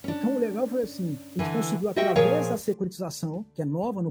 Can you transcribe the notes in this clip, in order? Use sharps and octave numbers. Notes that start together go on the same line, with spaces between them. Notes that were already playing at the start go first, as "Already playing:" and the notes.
C#4 D4
D3 E3
F#4 G4 C5 D#5 E5 G5
A#2 F3 G#4 A#4 C#5 F5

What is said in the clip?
Então, o legal foi assim: a gente conseguiu, através da securitização, que é nova no